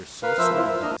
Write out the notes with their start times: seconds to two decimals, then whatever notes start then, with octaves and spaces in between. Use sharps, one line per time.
0.23 A#4 B4 F5
0.39 F3 A#4 C5 E5 E6
0.57 E4 F4
0.69 E6
0.82 A#3 D4 D#5 F6